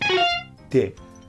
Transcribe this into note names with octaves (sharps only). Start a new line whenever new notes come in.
G#5
F#4
F5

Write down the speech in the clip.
で、